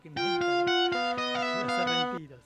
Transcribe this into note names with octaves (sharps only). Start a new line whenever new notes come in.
F4 G5
F5
F#5
B3 F5
D#5
F5
E5
F5
F#5